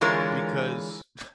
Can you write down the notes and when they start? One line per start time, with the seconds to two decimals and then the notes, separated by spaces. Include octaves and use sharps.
0.01 D3 E3 G#3 F4 A#4 C#5